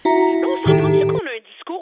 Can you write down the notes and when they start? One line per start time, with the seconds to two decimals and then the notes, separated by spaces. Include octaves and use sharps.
0.05 E4 F#4 A#5
0.66 A2 D#3 G4 A4